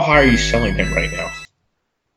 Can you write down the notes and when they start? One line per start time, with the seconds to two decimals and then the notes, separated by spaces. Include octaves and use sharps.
0.14 G#1 G#6 C#7
0.80 E6 B6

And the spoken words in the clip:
high are you selling him right now?